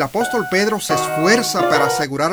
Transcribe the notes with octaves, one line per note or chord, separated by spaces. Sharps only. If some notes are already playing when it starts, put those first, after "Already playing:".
F#5
D#3 F#4
F4 D5
A#4 B4 F#5